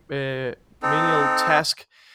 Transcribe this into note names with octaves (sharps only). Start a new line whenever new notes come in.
C4 D#4 A4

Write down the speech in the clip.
uh, menial task